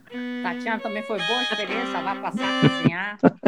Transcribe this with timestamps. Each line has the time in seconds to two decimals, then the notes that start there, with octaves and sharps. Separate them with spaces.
0.10 B3
0.80 C#5
1.17 D#5 G#5
1.66 G3 C4
2.37 C4 D5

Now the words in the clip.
Tatiana também foi boa a experiência, lavar, passar, cozinhar.